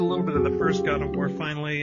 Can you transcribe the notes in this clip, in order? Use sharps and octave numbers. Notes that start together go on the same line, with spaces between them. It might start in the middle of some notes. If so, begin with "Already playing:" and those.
Already playing: A4
C#3 F#3
F2 F#4 G#4
C#3 F#3 F4 G4
D2
C#3 F#3 B3